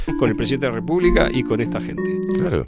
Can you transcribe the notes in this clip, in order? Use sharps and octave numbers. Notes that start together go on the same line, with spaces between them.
D4 E4
F3
F3
A#3 F4
D4
F3
G3 F#4
G3 F#4